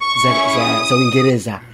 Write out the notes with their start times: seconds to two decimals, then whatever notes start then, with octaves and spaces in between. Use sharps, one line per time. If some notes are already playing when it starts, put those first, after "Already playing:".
Already playing: C#6
0.24 C#4 E4 G#4
0.56 D#6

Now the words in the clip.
za za, za uingereza.